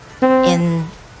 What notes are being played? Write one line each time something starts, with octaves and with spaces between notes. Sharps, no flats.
C4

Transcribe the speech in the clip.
in,